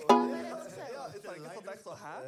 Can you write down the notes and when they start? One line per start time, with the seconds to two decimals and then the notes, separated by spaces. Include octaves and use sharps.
0.09 B3 F4 G#4